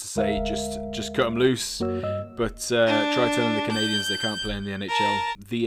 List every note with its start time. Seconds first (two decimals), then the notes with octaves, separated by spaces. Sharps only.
0.16 D2 G#3 A#4 E5 F5
1.80 F#2 A#3 F#4 C#5 E6
2.03 G2 D#5 E6
2.87 D4
3.71 G6
4.89 A#4 A5